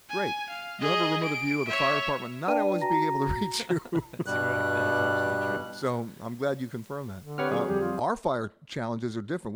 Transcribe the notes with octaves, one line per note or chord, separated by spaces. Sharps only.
G#5
F5
G#4 D#5
D7
C#5 E5
D4 B4 D5 G5 A5 D#7
F#4 A#5 A#6
G2 B2 G3 F#6
D3
C4 G4 B4 C#5 F#5 F6
F#3 G#4
F2 G3 G4
F4